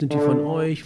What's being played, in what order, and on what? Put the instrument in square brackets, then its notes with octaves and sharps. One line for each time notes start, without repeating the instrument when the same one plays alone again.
[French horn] D3